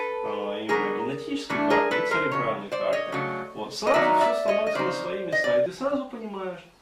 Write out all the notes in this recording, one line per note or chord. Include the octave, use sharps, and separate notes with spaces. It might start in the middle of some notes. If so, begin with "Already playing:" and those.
Already playing: A4 B4
D3 F#3 B3 G#4 A#4
G2 E3 A3 D4
G#4 A#4
A4 B4
A#4 C5
F2 C#3 C#5
C5 D5
C#5 D#5
C#3 F#3 A3
D#5
D#3 F#3 B3 D#4 D5 E5
D5 E5
C#5 D#5
D#5
C#3 F3 C4 D#4 C5 D5
D#5
D5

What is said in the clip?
э, именно генетической карты и церебральной карты, вот, сразу все становится на свои места. И ты сразу понимаешь,